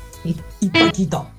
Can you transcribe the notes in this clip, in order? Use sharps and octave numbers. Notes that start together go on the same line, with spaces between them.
E4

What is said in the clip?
いいっぱい聞いた。